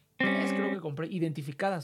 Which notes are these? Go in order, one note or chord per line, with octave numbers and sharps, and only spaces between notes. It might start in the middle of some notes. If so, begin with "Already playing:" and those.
G3 C4 C#4